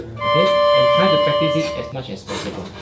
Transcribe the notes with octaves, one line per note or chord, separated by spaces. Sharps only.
D5 C6